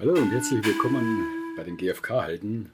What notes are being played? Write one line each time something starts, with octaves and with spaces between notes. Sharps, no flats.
D4
E4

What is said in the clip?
Hallo und herzlich willkommen bei den GfK-Helden.